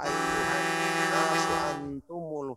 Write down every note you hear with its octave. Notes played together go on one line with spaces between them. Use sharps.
E3 F#3 G4